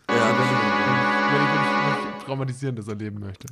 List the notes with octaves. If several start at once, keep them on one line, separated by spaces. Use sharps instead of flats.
G#3 C#4 D4 F#4 B4 C#5